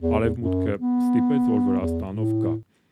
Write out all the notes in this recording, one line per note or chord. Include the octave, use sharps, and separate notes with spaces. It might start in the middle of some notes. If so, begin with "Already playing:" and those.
E2
E2
F#2
B3
E2
A2